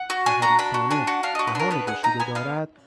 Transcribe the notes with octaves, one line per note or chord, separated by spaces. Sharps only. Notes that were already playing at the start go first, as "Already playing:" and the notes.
Already playing: F#5
F#4
D4 G#5
F#4 A#5
D4 B5
F#4
D4 G#5
F#4 F#5
D4 F5
F#4 D#5
B4
D4 A#4
B3 B4
G#4 F#5
D#4 A#5
B3 G#5
B3 F5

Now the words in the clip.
که حریسانه دهان گشوده دارد